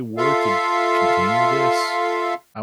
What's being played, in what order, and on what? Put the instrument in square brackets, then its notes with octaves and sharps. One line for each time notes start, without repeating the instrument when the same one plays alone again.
[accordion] F4 A4 E5 F5